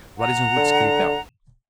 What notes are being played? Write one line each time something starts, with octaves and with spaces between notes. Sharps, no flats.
F#5 A#5
D3